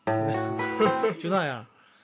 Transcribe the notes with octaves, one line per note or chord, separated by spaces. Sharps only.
A2
F#4
B4
C4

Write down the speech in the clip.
现在喝就那样，